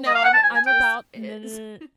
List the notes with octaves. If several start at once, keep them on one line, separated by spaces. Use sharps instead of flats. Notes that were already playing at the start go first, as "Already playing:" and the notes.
D#5
F5
F#5
A5
G#5
G#5
G5